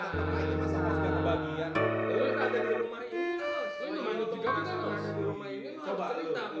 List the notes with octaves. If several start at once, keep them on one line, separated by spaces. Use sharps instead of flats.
F2 D#3 A4
A2 F#4 A4 D5 D#5
F4
D5
G#2 D#3 C6 C#6 G6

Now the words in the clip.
tetap aja masa Os nggak kebagian. Lu berada di rumah ini nggak, Hos? Lu Lu ini kalau juga bukan, Hos? berada di rumah ini lu Coba, harus cerita lu, lu.